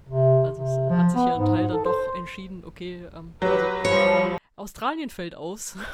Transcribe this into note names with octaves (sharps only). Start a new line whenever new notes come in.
C3
C3
F3
B3
G#2
G#2
A4
C5
F#3 G4 B4
F3 G3 C#5 B5